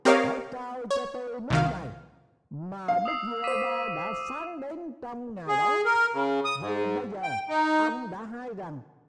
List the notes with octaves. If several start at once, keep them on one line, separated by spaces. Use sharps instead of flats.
C4 G4 A#4 C#5 D#5 F5
C#5
C2 D#3 F5
F5
D#6 E6 C7
C5 D6 B6 D#7
G#4
A#4
C#3
D#6
G#2
G5
D#4